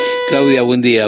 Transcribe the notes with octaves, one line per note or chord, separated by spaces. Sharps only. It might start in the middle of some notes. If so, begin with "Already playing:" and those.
Already playing: B4